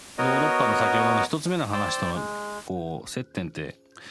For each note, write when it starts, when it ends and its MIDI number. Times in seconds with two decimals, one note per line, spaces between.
0.18 1.24 59
0.18 1.24 66
0.18 1.24 70
0.18 1.24 73
0.18 1.24 75
1.73 2.10 72
1.73 2.10 74
1.73 2.10 79
1.73 2.10 88
2.15 2.59 56